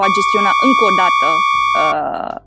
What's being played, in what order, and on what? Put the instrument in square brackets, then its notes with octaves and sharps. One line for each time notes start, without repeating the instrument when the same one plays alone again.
[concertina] C#6 D6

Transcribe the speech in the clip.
a gestiona încă o dată uh,